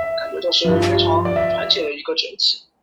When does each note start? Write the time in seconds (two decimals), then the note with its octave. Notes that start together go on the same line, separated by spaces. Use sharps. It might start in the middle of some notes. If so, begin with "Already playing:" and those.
Already playing: E5
0.65 G2 F3
1.25 D5
1.36 E5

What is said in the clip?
感觉都是非常团结的一个整体。